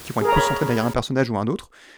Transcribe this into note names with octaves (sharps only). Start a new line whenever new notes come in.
G#4 A#4 C#5 A#5 B5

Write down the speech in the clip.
qui vont être plus centrés derrière un personnage ou un autre.